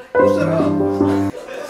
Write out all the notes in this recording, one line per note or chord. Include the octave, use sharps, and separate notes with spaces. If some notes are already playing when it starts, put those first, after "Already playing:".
B4
G2 C5
E3
G2
G3
G2